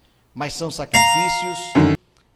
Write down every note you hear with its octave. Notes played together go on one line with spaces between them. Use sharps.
F5 A#5
F#2 D3 D#3